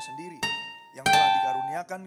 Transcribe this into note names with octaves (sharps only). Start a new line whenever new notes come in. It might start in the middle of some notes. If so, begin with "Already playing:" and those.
Already playing: A5
A#5
G5
A5